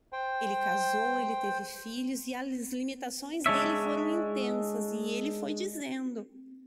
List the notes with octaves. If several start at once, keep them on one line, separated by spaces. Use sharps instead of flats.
C5 G5
G#3 D4 C#5 E5